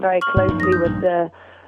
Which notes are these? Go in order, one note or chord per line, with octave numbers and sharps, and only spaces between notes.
C#6 F6 F#7
G#2 D#4
F#2 F3 A#3
D#6 A#6
G6
A#1 G2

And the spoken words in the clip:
very closely with the